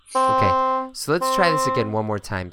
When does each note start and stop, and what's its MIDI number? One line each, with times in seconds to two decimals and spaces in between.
0.15 0.87 60
1.21 1.94 60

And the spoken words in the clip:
Okay. So let's try this again one more time.